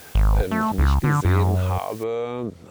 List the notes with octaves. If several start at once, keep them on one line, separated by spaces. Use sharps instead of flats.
G#1
A3
C#2
D3
F#2